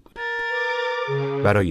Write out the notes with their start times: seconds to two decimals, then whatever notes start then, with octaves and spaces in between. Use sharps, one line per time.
0.18 A#4 A6
0.50 B4 D6
1.07 C#3 G#4